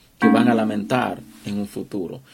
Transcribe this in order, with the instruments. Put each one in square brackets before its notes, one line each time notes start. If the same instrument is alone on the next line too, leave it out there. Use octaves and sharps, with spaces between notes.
[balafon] A3 A#3 C#4 D#4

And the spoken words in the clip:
que van a lamentar en un futuro.